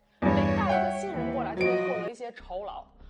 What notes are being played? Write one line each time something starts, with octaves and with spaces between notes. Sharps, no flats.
E2 G2 G3 C#5
E5 F#5 G5
D#2 E3
F3 F#3 F#4 D#5 D7